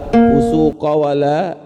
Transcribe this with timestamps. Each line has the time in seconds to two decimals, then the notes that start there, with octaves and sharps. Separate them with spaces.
0.13 A#3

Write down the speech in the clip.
fusuqa wala